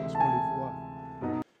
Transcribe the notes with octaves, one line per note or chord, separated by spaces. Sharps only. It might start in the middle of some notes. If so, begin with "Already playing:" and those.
Already playing: D2 C3 E3 G#3 E5
A5
G#5
B2 F#3 B3 D#4